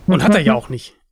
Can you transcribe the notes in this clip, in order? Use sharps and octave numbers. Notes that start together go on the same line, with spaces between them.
F#3
G#3
A3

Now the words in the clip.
Und hat er ja auch nicht.